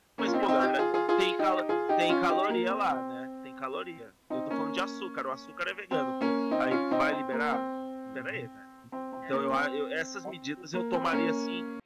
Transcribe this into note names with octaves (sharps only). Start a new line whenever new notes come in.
A#3 C#4
F4
C4 D#4
C4 D#4
D#4 G4
F4 G#4
F4 G#4
F4 G#4
D#4 G4
F4 G#4
D#4 G4
D#4
C#4 F4
D#4 G4
A#3
C4
C4
C4 D#4
A#3 C#4
C4
A#3 C#4
C4 D#4
C#4 F4
C4 D#4
C4
A#3
C4
C4
C4
A#3 C#4
C4
A#3
C4
A#3 C#4